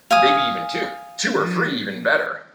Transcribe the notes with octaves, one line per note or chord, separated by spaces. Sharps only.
F5 G#5 D#6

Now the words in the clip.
Maybe even two. Two or three, even better.